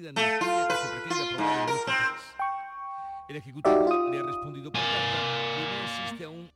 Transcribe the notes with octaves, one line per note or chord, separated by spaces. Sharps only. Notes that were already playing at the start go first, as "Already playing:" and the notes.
A3
F4
B4
F4
G#2
A#4
C4
G5 C#6
D#4 F#4 G4 D5 E5
F4 D#6
A#3 G#5